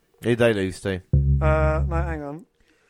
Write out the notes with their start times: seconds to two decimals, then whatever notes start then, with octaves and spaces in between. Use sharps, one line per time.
1.13 C#2